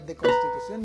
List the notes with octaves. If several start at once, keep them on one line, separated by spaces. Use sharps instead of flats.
B4 A#5